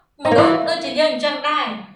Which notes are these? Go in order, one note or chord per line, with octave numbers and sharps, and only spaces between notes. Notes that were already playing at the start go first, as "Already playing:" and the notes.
D#4
A#3
E3